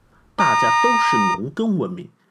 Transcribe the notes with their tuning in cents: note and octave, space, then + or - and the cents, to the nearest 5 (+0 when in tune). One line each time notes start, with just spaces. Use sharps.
A#5 +0 D#6 -40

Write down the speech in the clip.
大家都是农耕文明，